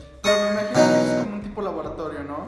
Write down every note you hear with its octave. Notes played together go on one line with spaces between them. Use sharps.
D#5 A5 C#6 D#6
B2 E3 F#3 D#4